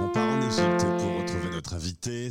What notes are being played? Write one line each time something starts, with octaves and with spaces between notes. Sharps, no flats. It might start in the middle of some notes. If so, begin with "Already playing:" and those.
Already playing: F4
A3
F3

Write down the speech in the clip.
On part en Égypte pour retrouver notre invité.